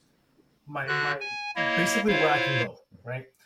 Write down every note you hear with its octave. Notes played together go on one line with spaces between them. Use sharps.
D3 F#4 F#6
G#5
A#3 E4 C#5 D#5
E4 F4 C5 C#5 F5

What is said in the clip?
my my basically where I can go, right?